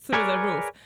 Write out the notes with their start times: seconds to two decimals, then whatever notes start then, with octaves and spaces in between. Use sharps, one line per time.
0.13 G#4 A#4 B4 C#5 D5 G#5